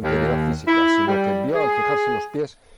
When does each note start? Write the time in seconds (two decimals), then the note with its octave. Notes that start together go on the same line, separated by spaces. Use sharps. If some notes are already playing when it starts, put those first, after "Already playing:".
0.02 D#2
0.67 E4
1.06 G3
1.53 G#4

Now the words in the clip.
integridad física, sino que vio al fijarse los pies